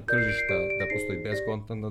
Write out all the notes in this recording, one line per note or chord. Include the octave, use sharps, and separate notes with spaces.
F4 A#4 D5 G6
C7
D7
C7
G4 D5 D7
D7
A#6
D#4 G#4 C5 C7
G4 D5 A#6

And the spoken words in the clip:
tržišta da postoji beskontantna